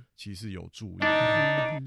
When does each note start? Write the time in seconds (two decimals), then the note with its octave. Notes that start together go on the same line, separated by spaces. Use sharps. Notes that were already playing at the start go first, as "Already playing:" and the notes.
1.02 D4 D#4